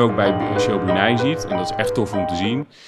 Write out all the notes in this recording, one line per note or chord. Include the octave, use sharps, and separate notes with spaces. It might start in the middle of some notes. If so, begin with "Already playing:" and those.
Already playing: A#2
G#2
G2 D#5 G5 B5
G#2
G#2 B4
D#5 G5 B5
B4
D#5 G5 B5
B4
D#5 G5 B5
A#4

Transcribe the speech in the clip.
ook bij Shell Brunei ziet, en dat is echt tof om te zien,